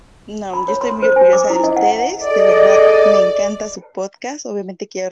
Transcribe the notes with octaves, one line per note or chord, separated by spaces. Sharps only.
B5
C#5
C6
C5
G#5
D6
E4
D#5
F#5
G#4 A4 D5 D#5